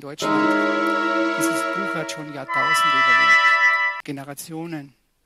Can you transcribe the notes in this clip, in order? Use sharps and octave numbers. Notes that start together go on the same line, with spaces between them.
G#3 D#4 E4 A#4 C#5 E5
D5 E5 B5